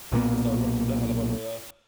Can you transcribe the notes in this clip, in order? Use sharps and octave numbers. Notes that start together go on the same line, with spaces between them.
B1 A#2 A#3 B3